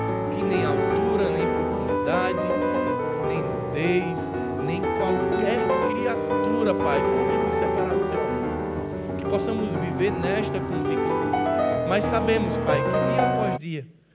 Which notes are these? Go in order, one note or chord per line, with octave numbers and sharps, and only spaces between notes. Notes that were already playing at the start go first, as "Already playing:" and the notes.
Already playing: A1 A4
F#3
G2
A3 G4
F#4
A1
G4
F#3 A4
E2 G4
G3
D#3
B3 A4
E2
G3
G2 B4
B3
C5
F#3
G2 D#5
C5
G2
B4
B3 C5
E1 B4
A4
D#3
A4
D#2 G4
F#3 G4
E1
D#3
G1 F#4
E3
F#2
B3 F#4
G1
G4
E3
E2 A4
A4
F#3
F#4
C3 G4
A3 F#4
E2
A4
F#3 C5
G2 B4
G3
D#3
G2 B4
G2
G3
E2 B4
A4
F#3
G4
C3 A4
E2 A4
A4
E2
A4
F#3 G4
D#2 F#4
G4
G3
G4
D#3 A4
B3
D#2
G3
G1
F#3
F#2
G1 G4
G1
F#3
F#1 F#4
C3
F#4
E2
F#1 G4
F#1
C3
G2 F#4
G4
B3
A4
E3 B4
G2 B4
F#5
G2
E5
B3 D#5
E1
D#3
E2
A3
E1
D#3
C2 C5
F#3
D#5
C3
B3 F#5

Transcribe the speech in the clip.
que nem altura, nem profundidade, nem nudez, nem qualquer criatura Pai, podem nos separar do teu amor. Que possamos viver nesta convicção. Mas sabemos, Pai, que dia após dia